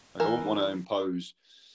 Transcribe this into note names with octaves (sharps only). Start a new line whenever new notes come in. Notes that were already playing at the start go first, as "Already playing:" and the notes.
E3 A#4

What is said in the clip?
Like I wouldn't want to impose